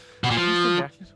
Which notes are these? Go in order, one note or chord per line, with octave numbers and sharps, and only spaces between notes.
B2
A#2
F3